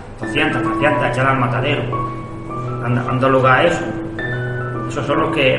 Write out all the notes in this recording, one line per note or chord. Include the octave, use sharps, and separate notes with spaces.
A2 A6
G6
E3 E6
C#6
B2 B5
B2
A2 C#6
E3
B2 D6
E6
E6
B2 D6
D6
E6
A2 G6
E3
B2 A6
F#6
F#6
E6
A2 D6
E3
C#6